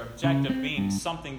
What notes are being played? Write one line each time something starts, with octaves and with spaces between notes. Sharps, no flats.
C#3
C4
G2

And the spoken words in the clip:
Objective being something